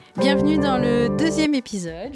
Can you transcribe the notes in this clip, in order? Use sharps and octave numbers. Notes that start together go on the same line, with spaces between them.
G3 C5
D2
D2 D5
D3
G3
D2